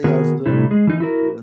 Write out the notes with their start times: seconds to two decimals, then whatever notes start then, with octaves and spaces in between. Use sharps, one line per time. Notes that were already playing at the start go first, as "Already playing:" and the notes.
0.04 D#3 B3 F#4 G#4 A#4
0.46 A2 C3 G3 A3 D4 E4
0.71 G#3 G#4
0.87 E3 D#4
1.00 E4 F#4 A#4